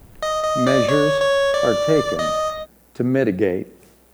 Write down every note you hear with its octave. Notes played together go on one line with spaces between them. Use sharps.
D#5
D#5
D5
C#5
C#5
D5
D#5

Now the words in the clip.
Measures are taken to mitigate